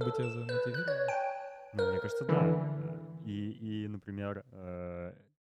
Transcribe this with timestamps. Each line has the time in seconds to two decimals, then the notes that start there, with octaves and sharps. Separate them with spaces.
0.01 A4
0.23 E7
0.49 B4
0.74 F#6
0.88 C#5
1.08 G5
1.79 A#4
2.29 D3 E3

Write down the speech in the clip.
бы тебя замотивировало? Ну, мне кажется, да. Э, и, и например, э,